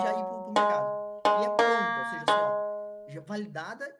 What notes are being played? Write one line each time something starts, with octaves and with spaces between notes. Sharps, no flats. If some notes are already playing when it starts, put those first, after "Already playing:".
Already playing: F#3
G#3
G#3
A#3
G#3